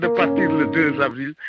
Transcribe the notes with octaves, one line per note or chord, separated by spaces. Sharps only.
A#3
C#4
D#4